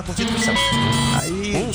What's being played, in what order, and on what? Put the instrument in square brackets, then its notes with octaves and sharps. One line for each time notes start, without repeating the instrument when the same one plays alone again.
[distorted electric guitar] A3 A#3
[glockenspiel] B6
[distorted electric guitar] C#5 [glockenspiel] B5 G7
[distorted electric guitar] C#2 A#3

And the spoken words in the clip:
a Constituição. Aí,